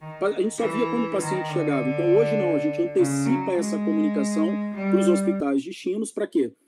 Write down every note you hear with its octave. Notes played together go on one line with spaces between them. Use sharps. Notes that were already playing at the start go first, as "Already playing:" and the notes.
Already playing: D#3
E3
D#3
D3
C#3
F#3
G#3
G3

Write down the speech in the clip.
a gente só via quando o paciente chegava. Então, hoje não, a gente antecipa essa comunicação para os hospitais destinos, para quê?